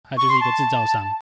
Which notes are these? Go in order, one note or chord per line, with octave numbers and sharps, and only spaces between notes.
C#6
C6
A5